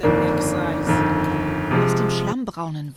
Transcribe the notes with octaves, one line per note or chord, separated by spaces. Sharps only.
G1 F2 D#3 A#3 D4
G1 F2 D#3
C3 F3 G#3